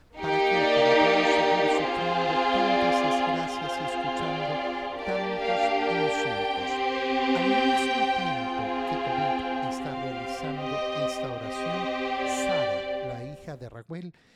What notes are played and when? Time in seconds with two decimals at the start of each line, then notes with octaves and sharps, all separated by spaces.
0.16 A#3 D#4 G4
0.56 D5
0.96 D5
1.76 C4 F4 G#4 C5
2.56 D5
3.37 C4 F4 G#4 C5
4.17 D5
4.97 A#3 D4 G4 D5
5.37 F5
5.78 G5
6.57 C4 G4
7.38 G5
8.18 C4 F4 G#4
8.98 G5
9.78 C4 G4 F5
10.58 D#5
11.38 C4 G4 D#5
12.19 D5